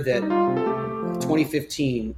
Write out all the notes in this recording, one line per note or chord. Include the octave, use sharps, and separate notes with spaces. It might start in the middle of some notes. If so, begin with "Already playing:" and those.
G3
D#4
G3 F4
C3
A4
A3 G4
A3
F3
C3